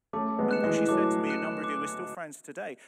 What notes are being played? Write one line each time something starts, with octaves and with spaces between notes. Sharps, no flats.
A3 C#4 D6
G#3 B3
F#6 C#7 E7
E3 G#3
F#3 A3 D6
F#6 C#7 E7
D6